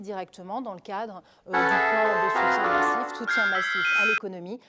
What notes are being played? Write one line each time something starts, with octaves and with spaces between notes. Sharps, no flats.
C#4 A4 B4 C#5 F#5
G#4 A4 E5
A4 C5
C4 F4 F#4 G#4 B4 A#5
D4 F4 F#4 A4
F6 G6 G#6 C7
E6 B6
E6 D#7